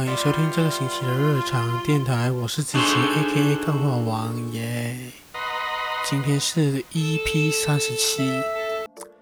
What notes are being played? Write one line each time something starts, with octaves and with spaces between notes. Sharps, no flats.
G3 B3 F4 E5
D4 D#4 F#4 G#4 A4 C5
B4 D#5 F#5 A#5 C6
A4 E6
E5
A4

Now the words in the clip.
欢迎收听这个星期的日常电台，我是子晴 A.K.A 干话王耶。今天是 EP 三十七。